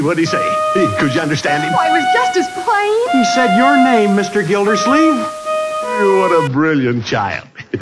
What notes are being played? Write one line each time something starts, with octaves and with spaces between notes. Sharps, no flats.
D#5
F#5
F5
D#5
D#5
B4